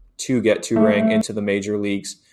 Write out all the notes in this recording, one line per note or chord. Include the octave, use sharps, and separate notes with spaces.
A3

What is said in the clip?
to get Turang into the major leagues.